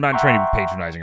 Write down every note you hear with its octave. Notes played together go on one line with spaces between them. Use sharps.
E5 F#5 G5 A#5 C6 C#6